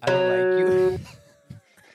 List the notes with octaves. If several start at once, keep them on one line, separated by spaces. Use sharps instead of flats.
F#3